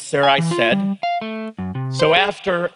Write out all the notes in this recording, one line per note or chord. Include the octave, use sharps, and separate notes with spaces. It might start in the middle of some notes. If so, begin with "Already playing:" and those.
G#5
E3
F4
G3
F5
A3
F#2
C3
C5
G#4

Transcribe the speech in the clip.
Sarai said. So after